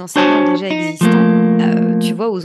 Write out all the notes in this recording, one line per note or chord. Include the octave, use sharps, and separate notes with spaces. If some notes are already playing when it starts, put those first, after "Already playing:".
D4 F#4 C5 C#5 G#5 A5
D#4
F3 A3 A#3